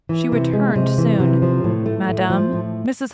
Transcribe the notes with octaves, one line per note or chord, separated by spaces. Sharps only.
E3
C3
G#3
C3
E3
C3
F3
A2
A3
A2
F3
A2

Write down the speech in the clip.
She returned soon. Madame, Mrs.